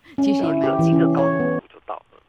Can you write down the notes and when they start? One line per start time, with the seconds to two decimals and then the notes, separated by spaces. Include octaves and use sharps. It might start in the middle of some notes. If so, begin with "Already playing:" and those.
0.18 C#4
0.43 E4
0.64 G4
0.79 E3
0.93 C#4
1.19 C#5
1.40 B3